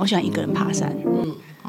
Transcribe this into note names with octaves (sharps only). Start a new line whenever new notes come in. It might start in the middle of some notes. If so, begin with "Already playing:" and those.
G#2
E3 G3
D3
F3 A#3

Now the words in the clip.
我喜欢一个人爬山，嗯，